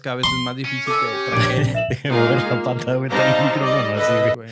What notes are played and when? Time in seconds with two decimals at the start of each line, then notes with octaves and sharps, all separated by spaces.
0.24 C6
0.65 C#4
0.87 A4 D6
1.12 G4
1.32 A#1 D4 D6 G#6 D7
1.49 B6
1.75 E5 E7 F#7
2.07 G#3 A#3 D#4 F4 G#4 F5
2.43 A#3
3.10 G3 C4 D#4 F5 A5 A#5
3.58 G3 D5 D#5
3.92 A4 B4 D#5